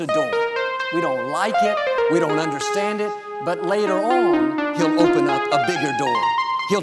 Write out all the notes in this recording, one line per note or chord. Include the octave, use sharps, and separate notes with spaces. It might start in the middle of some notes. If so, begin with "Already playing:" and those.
D#5
A#4
C5
C5
F5
D#5
D5
C5
A#4
G#4
G#4
D#4
F4
D#4
D4
D#4
D#4
F4
G#4
F5
G5
G#5
A#5
C6
A#5
C6
C6